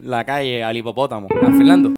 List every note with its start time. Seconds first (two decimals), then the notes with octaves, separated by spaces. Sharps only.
1.31 A4
1.36 B4
1.42 C4
1.48 C#4